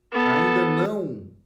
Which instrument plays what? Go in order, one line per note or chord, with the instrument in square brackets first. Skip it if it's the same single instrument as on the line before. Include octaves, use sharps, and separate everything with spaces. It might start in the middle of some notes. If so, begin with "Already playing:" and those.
[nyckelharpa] B3 A4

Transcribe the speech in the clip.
ainda não